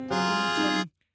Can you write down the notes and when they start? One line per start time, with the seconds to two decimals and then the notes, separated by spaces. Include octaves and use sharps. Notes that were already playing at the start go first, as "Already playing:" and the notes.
Already playing: C4
0.11 F#3 F4 G#4
0.57 D#4